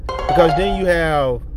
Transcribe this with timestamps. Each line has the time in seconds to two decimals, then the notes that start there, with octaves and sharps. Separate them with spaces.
0.09 C5
0.19 C#5
0.29 F#5
0.39 G#5
0.49 F5